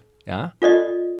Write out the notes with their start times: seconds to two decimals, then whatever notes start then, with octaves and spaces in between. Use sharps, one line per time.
0.62 F4 A4 D5 D#5